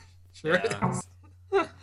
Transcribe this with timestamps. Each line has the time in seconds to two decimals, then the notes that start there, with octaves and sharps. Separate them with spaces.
0.82 C3 F#3 A3